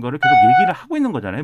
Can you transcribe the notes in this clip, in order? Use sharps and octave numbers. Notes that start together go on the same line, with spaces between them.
F#5